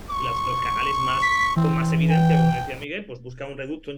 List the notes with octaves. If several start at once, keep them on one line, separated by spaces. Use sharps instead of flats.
C#6
B6
E3 C4
G5